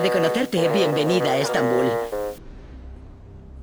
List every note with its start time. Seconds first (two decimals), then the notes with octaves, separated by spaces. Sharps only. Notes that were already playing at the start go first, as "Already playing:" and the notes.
Already playing: B2
0.56 A#2
0.63 B2
0.70 A#2
0.78 B2
0.84 A#2
0.91 B2
0.99 A#2
1.06 B2
1.13 A#2
1.19 B2
1.27 A#2
1.34 B2
1.41 A#2
1.48 B2
1.55 A#2
2.12 G#2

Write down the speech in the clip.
de conocerte. Bienvenida a Estambul.